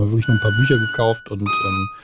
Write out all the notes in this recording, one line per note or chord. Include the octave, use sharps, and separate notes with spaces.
F#6
D#6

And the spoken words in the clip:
Ich habe wirklich nur ein paar Bücher gekauft und ähm,